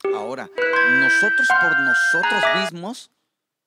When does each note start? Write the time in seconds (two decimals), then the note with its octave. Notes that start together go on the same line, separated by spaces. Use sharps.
0.05 G4
0.58 E4 B4 F#6
0.73 C6 G6 G#6
1.50 F5 F#5 C6 F6
2.23 G#4 A#5 F#6
2.43 E5 D6 A#6